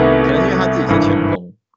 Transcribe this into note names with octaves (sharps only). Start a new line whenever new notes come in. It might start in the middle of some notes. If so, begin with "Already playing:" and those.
Already playing: C2 C3 D#3 A3 B3
G#1 G2 E3